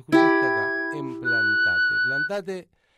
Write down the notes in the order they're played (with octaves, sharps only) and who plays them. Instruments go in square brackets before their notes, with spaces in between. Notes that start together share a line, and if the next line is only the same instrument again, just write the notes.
[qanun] E4 G4 [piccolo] G#6
[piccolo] F#6